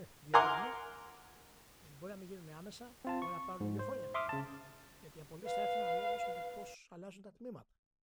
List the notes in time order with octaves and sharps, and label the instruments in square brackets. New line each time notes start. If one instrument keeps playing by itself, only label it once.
[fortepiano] A#4 F#5 G#5 A#5 C6 D6
[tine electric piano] C4 F4 A5
C#6
G#2
C5
E5 C6 D6 D#6 F6
C#3 A5
[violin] B4 F5